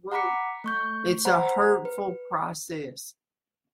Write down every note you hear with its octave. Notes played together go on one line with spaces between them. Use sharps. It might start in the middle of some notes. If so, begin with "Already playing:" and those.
F#5 A#5 B5 D6 B6 C#7
A3 C#6 G6
C5 F#5 A#5 B5
B4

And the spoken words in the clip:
womb. It's a hurtful process.